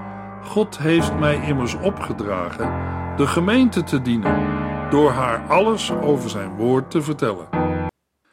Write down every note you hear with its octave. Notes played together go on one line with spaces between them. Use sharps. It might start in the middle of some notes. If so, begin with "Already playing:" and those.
Already playing: G#1 G#2 G3
F1 D#2 D3 G#3
F1 F2 C3
D#2 D3 G#3 D4 G#4
G#1 G#2 F3 B3 D#4
F2 D#3 B3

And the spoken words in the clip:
God heeft mij immers opgedragen de gemeente te dienen, door haar alles over zijn woord te vertellen.